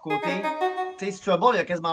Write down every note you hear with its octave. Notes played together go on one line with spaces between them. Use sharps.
G#4
D#4
C#4
D#4
F#4
F#4